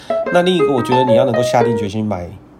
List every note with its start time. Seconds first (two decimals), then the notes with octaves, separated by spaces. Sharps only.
0.10 E5
0.26 C5
0.59 G#4
0.78 D#4
0.92 A5
1.07 C#5
1.34 D#5
1.61 A#4